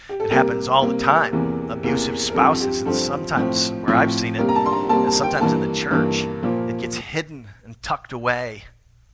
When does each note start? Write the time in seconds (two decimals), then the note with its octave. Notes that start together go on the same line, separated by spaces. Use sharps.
0.09 G4
0.20 A4
0.31 C3 G3 A#3 A#4
0.82 C3 G3 A#3
1.33 E2 C3 E3 A#3
1.84 E2 C3 E3 A#3
2.30 A#4
2.34 G2 F3 C4 A4
2.60 G4
2.85 G2 F3 C4 A4
3.36 A2 F3 C4
3.88 A2 F3 C4
4.39 C3 G3 A#3 A#4
4.49 A#5
4.55 A5
4.66 C6
4.72 A#5
4.89 C3 G3 A#3 A5
5.07 A5
5.24 G5
5.41 G2 E3 A#3 A5
5.91 G2 E3 A#3
6.43 A#2 F3 A#3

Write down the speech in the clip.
it happens all the time. Abusive spouses, and sometimes where I've seen it, and sometimes in the church, it gets hidden and tucked away